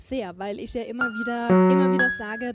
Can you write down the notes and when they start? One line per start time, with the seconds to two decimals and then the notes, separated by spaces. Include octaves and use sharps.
1.01 F6
1.50 F#3
1.99 G#6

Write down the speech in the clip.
sehr, weil ich ja immer wieder, immer wieder sage,